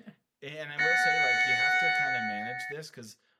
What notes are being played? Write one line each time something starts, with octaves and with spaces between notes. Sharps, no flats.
F#5 A6 A#6 C#7